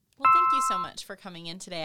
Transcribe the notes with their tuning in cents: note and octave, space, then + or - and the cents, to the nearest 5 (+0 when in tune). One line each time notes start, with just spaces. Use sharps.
C6 +0 E6 +0